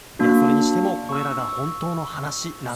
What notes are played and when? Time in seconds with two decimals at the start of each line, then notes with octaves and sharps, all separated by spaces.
0.19 A#3 D4 F#4
1.09 C#6 E6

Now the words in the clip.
やそれにしてもこれらが本当の話なんですね。